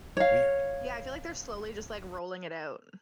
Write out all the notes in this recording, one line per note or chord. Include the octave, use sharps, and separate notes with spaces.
C#5 F5